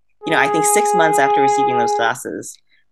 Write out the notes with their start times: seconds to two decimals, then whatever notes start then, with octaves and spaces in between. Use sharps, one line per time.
0.24 G#4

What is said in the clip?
You know, I think six months after receiving those glasses,